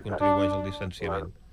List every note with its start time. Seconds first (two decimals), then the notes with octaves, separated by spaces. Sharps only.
0.21 D4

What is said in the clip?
això contribueix al distanciament.